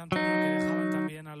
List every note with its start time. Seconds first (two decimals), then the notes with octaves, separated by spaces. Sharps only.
0.12 F#3 D#4